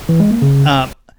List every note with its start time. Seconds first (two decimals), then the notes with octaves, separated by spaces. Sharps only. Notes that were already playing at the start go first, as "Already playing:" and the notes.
0.09 E3
0.20 G#3
0.31 A#3
0.42 C#3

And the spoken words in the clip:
um